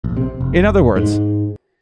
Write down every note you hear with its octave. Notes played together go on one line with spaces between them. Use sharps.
A#1
C3
F1
G#2